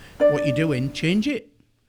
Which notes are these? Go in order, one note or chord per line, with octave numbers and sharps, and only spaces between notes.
D4 D5